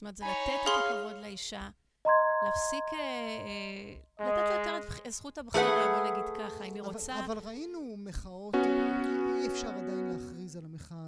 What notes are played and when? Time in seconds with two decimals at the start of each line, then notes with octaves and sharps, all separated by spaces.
0.22 D#4 C#5 G#5 B5
0.66 G#4 F5 C6
2.05 D#5 A#5 C6 G#6
4.20 G#3 D#5
5.54 A3 G#4 B4 F#5
8.53 B3 C#4 F#4